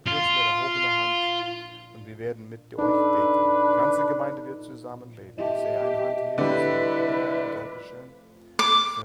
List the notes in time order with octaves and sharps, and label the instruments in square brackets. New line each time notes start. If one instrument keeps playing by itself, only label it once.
[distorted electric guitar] F4
[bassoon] D4 [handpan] D#4 A4 [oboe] B4
[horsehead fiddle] G4 [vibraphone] D#5 E5 A5
[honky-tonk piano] D3 G3 [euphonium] E4 [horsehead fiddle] B4
[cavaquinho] D6